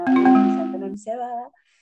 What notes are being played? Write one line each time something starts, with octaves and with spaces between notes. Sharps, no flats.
C4
F4
C4
G#3